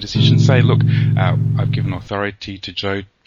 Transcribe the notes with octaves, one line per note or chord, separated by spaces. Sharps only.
A2 C3 D#3 G3 G#3